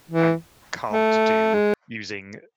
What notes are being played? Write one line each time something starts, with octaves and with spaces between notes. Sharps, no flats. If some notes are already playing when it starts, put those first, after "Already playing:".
E3
A3
G#3